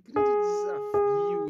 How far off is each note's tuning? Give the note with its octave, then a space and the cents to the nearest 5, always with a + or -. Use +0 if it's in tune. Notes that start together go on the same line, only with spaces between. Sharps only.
G#4 +0
G#4 -30